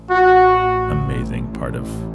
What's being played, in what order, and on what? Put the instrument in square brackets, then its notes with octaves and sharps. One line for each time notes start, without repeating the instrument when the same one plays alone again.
[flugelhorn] F#4